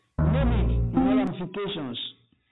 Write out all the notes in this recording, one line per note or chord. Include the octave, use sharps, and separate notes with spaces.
D#2
A#1
C4